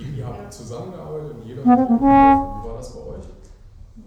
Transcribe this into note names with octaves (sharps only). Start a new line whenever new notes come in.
B3
C4
A#3
C#4